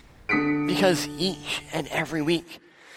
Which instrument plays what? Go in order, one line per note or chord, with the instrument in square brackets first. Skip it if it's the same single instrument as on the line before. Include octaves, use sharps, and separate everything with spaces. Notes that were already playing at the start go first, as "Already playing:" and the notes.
[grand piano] D3 D#6 B6 C#7 D7